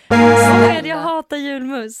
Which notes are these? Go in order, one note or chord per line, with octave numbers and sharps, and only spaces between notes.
G#2 A#3 A#4 F5 G#5 C7